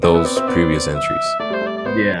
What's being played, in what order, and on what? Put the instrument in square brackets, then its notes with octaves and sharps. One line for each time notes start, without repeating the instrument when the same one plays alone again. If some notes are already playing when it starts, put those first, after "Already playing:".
[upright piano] C4 [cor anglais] D5
[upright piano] B3 [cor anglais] E5
[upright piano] C4 [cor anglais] D5
[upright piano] C4 [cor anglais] E5
[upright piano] B3 [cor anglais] D5
[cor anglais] E5
[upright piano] A3 [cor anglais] D5
[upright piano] G3 [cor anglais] C5
[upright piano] A3
[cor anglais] D5
D5
[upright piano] B3 [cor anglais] C5